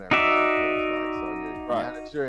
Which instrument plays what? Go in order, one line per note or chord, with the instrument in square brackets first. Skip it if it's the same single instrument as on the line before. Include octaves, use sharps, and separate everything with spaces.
[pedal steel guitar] D#4 F#4 D5 E5